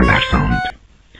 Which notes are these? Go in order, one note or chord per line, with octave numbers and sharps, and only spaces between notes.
C#5
C5
F#5